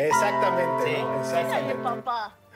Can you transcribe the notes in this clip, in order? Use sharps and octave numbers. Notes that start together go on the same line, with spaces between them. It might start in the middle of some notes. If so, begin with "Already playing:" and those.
C3 A3 A#5 B5 F6